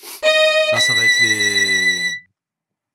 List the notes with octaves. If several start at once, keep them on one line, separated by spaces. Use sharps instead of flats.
D#5
B6